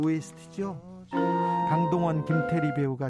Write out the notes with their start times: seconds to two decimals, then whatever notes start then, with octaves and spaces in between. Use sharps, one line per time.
1.13 F3 C#4 E4 A#4 A#5
1.70 D2 C5
2.31 B3 B4 F5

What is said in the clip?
OST죠. 강동원, 김태리 배우가